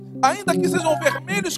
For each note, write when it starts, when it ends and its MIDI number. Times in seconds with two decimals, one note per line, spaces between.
0.15 0.35 60
0.47 0.77 53
0.47 0.77 54
0.47 0.77 61
0.47 0.77 66
0.80 1.01 77
0.80 1.01 80
1.01 1.18 83
1.01 1.18 85
1.01 1.18 91
1.01 1.18 92
1.29 1.42 53
1.29 1.42 55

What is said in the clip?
ainda que sejam vermelhos